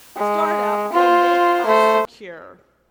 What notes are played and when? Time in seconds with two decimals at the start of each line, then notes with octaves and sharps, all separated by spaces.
0.16 G#3
0.92 F4 C5
1.66 A3 C5